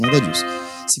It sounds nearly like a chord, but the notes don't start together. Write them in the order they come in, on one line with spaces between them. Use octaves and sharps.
D#5 C5 F4 C4